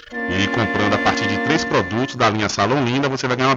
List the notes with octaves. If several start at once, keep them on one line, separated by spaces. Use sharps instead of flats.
A#3 C#4 D4 F4 A6